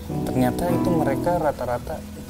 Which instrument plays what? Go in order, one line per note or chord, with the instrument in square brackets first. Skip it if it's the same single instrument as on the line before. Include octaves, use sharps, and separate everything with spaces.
[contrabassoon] B1 [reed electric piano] D3
[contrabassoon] E1 [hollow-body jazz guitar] B2 E4 [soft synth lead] D#4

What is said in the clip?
Ternyata itu mereka rata-rata